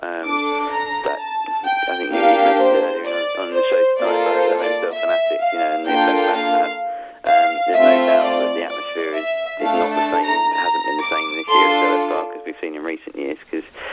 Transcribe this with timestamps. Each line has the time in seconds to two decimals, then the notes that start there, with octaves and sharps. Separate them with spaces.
0.24 D4 A4 D6
0.72 A#5
1.19 A5
1.65 G5
2.12 A#3 D4 G4 F5
2.58 C5
3.06 D5
3.53 C5
3.99 A#3 F4 A4 D5
4.31 C5
4.61 D5
4.93 E5
5.41 F5
5.86 A#3 D4 F4 A4 G5
6.34 F5
7.27 F5
7.74 A3 C4 F4 E5
8.20 D5
8.68 D5
9.15 E5
9.61 A3 D4 A4 F5
9.92 A5
10.23 A#5
10.56 A#5
11.01 D6
11.49 D4 F4 A4 C6